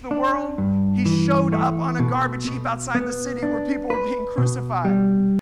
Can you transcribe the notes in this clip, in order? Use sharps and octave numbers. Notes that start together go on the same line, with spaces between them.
D4
G2
E3
A3
B2
B2
B3
D4
B4
B2
G3